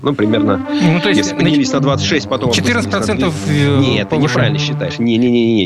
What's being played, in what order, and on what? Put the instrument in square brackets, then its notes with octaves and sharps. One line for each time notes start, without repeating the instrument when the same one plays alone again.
[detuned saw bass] D#4
D4
C4
D4
D4
D4
D4
C4
D3
G2
G2
G#2
G2
F2
G2
G#2
G2
B2
D3
D3